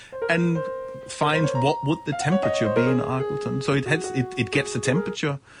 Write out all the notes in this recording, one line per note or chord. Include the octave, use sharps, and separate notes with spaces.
C5
A#4
C5
A#4
C5
C#5
A#5
F5
F#5
C#5
D#5
C#5
C5
A#4
G#4
G#4
F#4
F#4
G#4
G#4
A#4